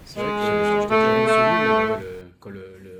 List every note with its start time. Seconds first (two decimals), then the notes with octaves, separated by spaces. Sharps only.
0.17 G#3
0.90 A3
1.27 A3